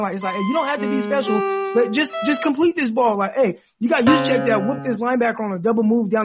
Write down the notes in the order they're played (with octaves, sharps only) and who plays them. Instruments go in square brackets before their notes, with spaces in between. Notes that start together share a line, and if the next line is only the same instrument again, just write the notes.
[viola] C6
G#3
G4
E5
[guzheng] C#3 [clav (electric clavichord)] C4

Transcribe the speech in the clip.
Like it's like hey, you don't have to be special, but just just complete this ball. Like hey, you got use check that whoop this linebacker on a double move down